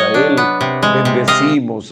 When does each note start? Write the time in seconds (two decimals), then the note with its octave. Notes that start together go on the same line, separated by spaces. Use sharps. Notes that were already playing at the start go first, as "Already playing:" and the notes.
Already playing: F#3 C#5 D#5
0.14 D4
0.37 B3
0.61 C3
0.83 G#3
1.05 C3
1.28 C3 D#5 F5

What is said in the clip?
a Él, bendecimos,